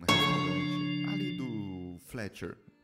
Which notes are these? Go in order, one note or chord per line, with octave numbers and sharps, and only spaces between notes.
C#3 F3 D4 C#5